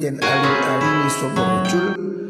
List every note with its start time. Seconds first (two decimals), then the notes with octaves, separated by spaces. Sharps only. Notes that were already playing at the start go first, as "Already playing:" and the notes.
0.22 F#4 A#4 F5 F#5 G#5
0.43 C4 C#4 G#4 B4
0.81 E4 D#5
1.36 F#3
1.65 G5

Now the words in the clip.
den aling-alingi sapa rajul